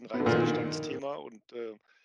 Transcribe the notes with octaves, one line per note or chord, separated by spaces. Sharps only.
B3
D3
A#2
D#3